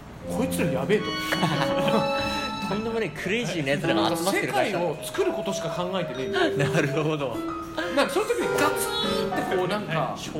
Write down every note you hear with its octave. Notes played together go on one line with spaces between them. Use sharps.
F2 C5
D#4 D#5 C#6 F#6
C#4
G#3 A5 E6
E3
D#5
E5
D#5
G4
E5
E4
D#6
C5
G4 G#4 A#4 B4
G3 C#4 D#6
A#3 F#5 A6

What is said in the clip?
こいつらやべえと。とんでもないクレイジーなやつらが集まって世る会社。界を作ることしか考えてねえみたいな。なるほど。なんかその時にガツンってこうなんか